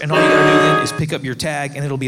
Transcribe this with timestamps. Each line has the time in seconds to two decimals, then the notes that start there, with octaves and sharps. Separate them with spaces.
0.13 D3 F#3 D#4 G#4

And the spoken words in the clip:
And all you got to do then is pick up your tag, and it'll be